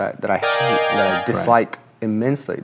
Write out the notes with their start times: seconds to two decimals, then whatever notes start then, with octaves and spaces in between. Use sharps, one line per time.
0.42 A#4 D5 D#5 F5 G5 G#5